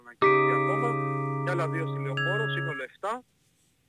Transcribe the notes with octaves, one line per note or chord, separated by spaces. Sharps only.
C#3 D#4 G4 D6 B6 D7
E6 G#6 F7